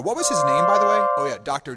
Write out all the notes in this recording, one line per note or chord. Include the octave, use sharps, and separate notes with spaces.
C5 D5 F5